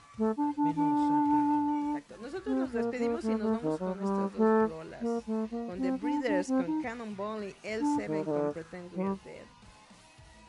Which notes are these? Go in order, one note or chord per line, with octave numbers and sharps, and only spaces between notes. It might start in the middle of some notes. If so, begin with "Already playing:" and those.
A3
D4
D4
D4
C4
A#3
A#3
A3
A3
D#3
F#3
G3
A3
A#3
A3
A#3
C4
D4
D4
C4
D#4
D4
D#3
D#3
D3
F#3
G3